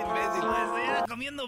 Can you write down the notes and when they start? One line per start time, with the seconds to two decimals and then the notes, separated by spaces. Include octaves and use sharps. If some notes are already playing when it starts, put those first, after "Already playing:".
Already playing: A2 F3 G#3
0.09 A3
0.37 A3
0.47 A#3
0.87 F3 G#3 C4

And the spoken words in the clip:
imbécil. Como si estuviera comiendo